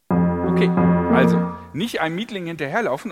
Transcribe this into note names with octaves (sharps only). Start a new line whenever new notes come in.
F2
F#3
F2
A#3